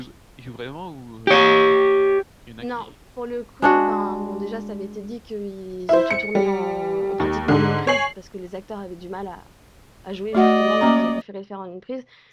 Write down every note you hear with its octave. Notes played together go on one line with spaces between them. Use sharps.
G4 C#5
G#3 D4 F#4
E4 C5
C#7
G3
D#2
G#2 D3
C#5 G#5 C7 F#7
A3 F#4 D5 D#5 F#5
A#3 C#4 A#5